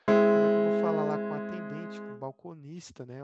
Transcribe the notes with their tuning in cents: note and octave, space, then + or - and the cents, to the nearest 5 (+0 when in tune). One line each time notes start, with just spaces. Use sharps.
G#3 +0 C4 +0 E4 +0